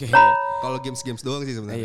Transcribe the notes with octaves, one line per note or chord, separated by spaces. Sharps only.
C#5 A#5 B5